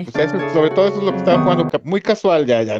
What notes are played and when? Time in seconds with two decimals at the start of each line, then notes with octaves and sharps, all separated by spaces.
0.14 C#3 D4 D5 F6
0.39 E4 G#4 A4 C#5
0.71 F#4
1.09 F2 F#3
1.31 E2 C3 D#3 F#5 C#6 D#6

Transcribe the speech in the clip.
Y pues eso, sobre todo eso es lo que estaba jugando, muy casual, ya, ya